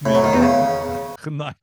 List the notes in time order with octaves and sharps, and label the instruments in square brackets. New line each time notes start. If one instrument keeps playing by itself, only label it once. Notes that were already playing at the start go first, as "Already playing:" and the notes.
[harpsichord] A2
F#3
D#3
E2
C#3